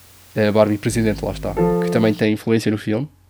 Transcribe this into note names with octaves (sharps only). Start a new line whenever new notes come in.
G#1
F3 A4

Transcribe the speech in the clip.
a Barbie Presidente, lá está, que também tem influência no filme,